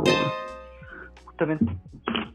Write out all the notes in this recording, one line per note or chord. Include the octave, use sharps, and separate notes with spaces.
C5 D#5 A5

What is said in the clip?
Pues, Justamente.